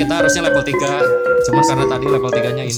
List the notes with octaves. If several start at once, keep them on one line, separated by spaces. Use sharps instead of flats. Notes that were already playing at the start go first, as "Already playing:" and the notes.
Already playing: D4
C#5
C#5
F#4
B4
B4
E4
G4
G4
A4 D5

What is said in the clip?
kita harusnya level 3. Iya. Cuman karena Masih- tadi level 3-nya Masih